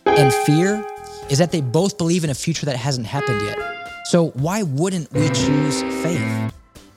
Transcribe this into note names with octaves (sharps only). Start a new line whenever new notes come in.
G#4 G5
G#4
F5
A#2 C#3 C4 B4
C4 G4 A#4
A2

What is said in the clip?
and fear is that they both believe in a future that hasn't happened yet. So, why wouldn't we choose faith?